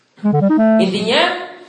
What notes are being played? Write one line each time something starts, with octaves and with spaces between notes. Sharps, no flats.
G#3
D3
G3
D#4
A3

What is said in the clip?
Intinya,